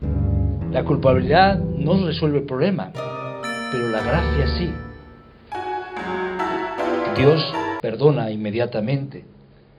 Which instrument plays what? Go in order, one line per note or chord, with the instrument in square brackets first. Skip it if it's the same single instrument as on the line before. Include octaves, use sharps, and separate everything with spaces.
[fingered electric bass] D2 G2 C#3
E2
A1 F#2 C3 F#3
F2 C3 E3 G3
[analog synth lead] C3 [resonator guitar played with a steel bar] A#4 D5 D#5
[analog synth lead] A#3 [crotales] E6 A6 D7
[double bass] A1 D2 [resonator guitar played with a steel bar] G4 B4 F#5
[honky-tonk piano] F#4 G#5
C#2 F#3
E4 F#4 E5 A5 A#5 E6
B3 D4 E4 F4 G4
C#5
E4 A#4 A5 B5